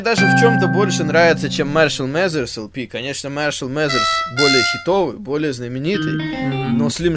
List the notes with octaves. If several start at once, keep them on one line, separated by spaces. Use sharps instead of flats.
C3 F#3 G5
E5
F5
D#3
D#4
C4
G4
A#2